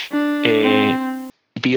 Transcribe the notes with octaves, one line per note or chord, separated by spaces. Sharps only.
D4
C4